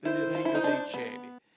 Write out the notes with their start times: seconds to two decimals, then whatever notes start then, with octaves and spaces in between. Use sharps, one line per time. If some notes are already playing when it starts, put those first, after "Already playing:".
0.05 E4 C5
0.35 F4
0.45 E4
0.55 D#4
0.64 D4
0.94 B3